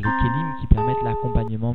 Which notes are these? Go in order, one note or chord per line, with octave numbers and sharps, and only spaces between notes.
C4 A#5 C6 G6 A6
G#4 A5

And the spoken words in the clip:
les kelim qui permettent l'accompagnement